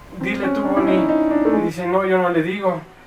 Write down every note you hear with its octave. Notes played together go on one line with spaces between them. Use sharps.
C4
C#4
D4
E4
D#4
D#4
D4
A3
G#3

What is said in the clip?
dile tú, Bonnie. Y dice, no, yo no le digo.